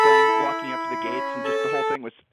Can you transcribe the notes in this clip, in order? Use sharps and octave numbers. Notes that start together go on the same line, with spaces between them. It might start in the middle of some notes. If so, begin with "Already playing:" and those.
Already playing: A4 B5
E4
E4
C#4
A4 A5